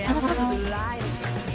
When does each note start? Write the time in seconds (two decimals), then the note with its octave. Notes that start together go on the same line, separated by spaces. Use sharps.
0.07 C4
0.14 D#4
0.21 C4
0.28 F4
0.35 B3